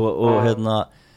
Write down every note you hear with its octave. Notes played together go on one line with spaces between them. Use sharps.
B2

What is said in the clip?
og, og hérna